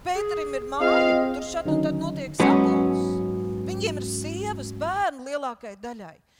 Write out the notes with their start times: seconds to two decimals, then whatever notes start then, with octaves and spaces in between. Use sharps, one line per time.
0.15 G#4
0.80 C4 F4 G#4 D#5 F5
1.65 D3 D#3 F#3 C#4 D#4
2.40 G#2 F#3 B3 C#4